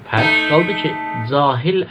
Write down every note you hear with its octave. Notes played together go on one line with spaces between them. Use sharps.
A3 D#4